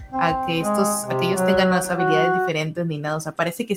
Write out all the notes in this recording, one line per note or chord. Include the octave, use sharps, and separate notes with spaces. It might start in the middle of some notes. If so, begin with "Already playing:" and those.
C4
G#3
C3
F#3
F#4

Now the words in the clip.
a que estos, a ellos tengan unas habilidades diferentes ni nada, o sea, parece que